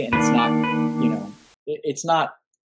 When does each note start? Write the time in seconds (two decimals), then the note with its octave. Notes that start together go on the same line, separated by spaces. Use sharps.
0.13 D#3 A#3 D4 B4
0.38 D5
0.64 B4